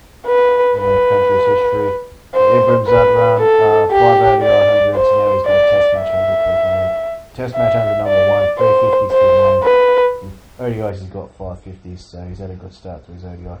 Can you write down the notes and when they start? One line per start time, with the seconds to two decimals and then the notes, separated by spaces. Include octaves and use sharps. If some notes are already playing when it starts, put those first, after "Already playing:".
0.27 B4
0.79 B4
2.35 C5
2.87 B4
3.39 A4
3.91 G4
4.43 D5
4.95 C5
5.47 D5
5.99 E5
7.55 E5
8.07 D5
8.59 C5
9.11 C5
9.63 B4